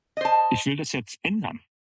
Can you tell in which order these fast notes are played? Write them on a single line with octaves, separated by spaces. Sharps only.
D#5 C5 A5